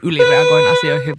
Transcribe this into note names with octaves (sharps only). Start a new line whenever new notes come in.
B4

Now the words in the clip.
ylireagoin asioihin,